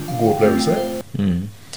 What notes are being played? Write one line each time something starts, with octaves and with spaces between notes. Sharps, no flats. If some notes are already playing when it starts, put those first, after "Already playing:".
Already playing: D3 G3 D4 F4
F5
G5
A3 C4 F4 F5
G5
C5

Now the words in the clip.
gode opplevelser. Mm.